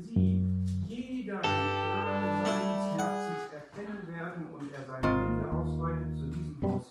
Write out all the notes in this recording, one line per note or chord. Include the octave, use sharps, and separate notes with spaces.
F#2
G2 G4 A4
G3 D4
A3 E4
G#4 F#5
G#1 D#3 C4 F4
D#2
F#2 B2 G3